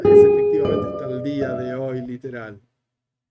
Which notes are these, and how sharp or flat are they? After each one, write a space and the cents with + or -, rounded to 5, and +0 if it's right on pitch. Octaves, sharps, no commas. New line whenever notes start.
G#4 -15
D5 +35
E5 +20